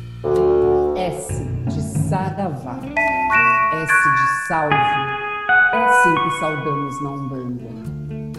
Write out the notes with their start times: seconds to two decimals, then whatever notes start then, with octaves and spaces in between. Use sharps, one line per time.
0.24 D2
1.29 A#1 F#2 B2
1.67 F#3 A3 C#4
1.95 G2 D3 D#3 F3
2.96 E5 A5 B6 D#7
3.30 C#6 F#6 A#6 D7 E7
3.89 C#6 F#6 G#6 A6 D7
4.72 G#4
5.49 F#5
5.73 B4
6.17 C#6